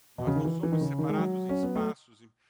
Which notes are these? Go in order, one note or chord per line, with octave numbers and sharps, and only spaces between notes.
B2
C#3
D#3
E3
E3
D#3
C#3
D#3
G#3
F#3
C#4
B3
A3